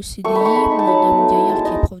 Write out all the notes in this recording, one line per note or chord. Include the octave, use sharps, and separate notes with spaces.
A3 C#6
D#4 B5
C#6
G#3 B5
D#4
A5
F#3 B5
B3 D#4
A3
E4
G#3 A5
D#4 D#5